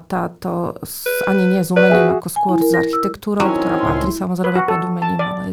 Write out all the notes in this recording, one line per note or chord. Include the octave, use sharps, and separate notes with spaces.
B4
B4 D5
F#4 G#4 E5
G#5
E4
A#4
A#6
E6
D#3 F#3 C4 C#4 E4
C#2 A2 C6
B4
F#4
A4
A5
D5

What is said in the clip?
táto, ani nie s umením, ako skôr s architektúrou, ktorá patrí samozrejme pod umením, ale